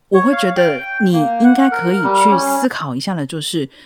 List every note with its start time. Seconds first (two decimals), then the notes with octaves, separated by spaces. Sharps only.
0.14 C#5
0.33 F5
0.57 G5
1.13 A#3
1.44 F#5
1.71 A#4
2.03 G3
2.30 C#4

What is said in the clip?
我会觉得你应该可以去思考一下的，就是